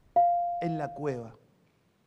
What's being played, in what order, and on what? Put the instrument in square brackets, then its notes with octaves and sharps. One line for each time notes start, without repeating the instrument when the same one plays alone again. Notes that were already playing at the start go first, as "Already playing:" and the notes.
[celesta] F5